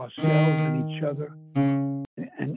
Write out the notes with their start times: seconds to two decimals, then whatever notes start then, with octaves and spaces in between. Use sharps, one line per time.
0.20 D#3
1.56 C#3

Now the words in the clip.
ourselves and each other, and